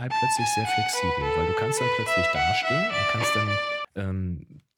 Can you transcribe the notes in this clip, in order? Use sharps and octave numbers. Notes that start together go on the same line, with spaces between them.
A5
G#5
F#5
B4
A4
B4
E5
F#5
E5
D5
D5
D5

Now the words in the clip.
halt plötzlich sehr flexibel, weil du kannst dann plötzlich dastehen und kannst dann ähm,